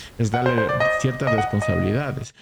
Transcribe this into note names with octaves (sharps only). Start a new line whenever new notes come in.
F#5
C5
C5
D5
D#5
D#5
F#5
D#5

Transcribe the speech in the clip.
es darle ciertas responsabilidades.